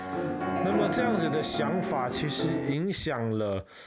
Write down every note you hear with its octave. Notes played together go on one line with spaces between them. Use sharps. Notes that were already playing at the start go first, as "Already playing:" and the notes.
Already playing: F#2 F#4
D3 F3
F#2 F#4
F4
D3 F3 E4
F4
A2 F4
F#4
F#3
F4
A2 F4
F#3 G4
F2 G4
C3 E3 A4